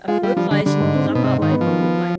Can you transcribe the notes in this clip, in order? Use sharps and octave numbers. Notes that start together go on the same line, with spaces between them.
G#3 F4
G3 F4
F3 G3
D3 G3
D3 G3
G#2
C4
D#4
B2
G#2 C3
G#2 D#3
B3
F3
D#3
B3